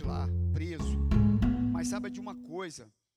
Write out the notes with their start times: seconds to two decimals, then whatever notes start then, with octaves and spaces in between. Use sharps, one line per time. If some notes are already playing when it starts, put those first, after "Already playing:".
0.04 F2
0.79 C#2
1.11 A2 G#3
1.42 B3